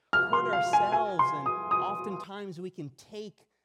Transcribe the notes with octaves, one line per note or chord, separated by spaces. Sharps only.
F6
C6
F5
G#5
G#5
C6
D#6
D#6